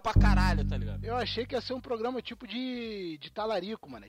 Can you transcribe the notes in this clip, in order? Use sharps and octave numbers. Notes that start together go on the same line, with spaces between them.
G1 G2